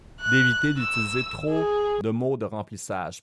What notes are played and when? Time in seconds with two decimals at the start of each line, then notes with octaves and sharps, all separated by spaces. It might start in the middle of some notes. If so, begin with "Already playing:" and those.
0.20 F#6
0.78 E6
1.49 G#4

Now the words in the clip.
d'éviter d'utiliser trop de mots de remplissage.